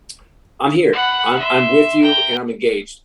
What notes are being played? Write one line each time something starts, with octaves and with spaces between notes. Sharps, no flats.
F#5 B5
E5 C6
G5 A#5